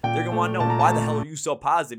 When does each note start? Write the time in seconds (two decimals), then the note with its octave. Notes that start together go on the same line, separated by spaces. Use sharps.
0.03 A#2 G5
0.32 A3
0.60 A#2 A5
0.70 A#5
0.79 A5
0.89 A3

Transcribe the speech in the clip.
They're going to want to know why the hell are you so positive?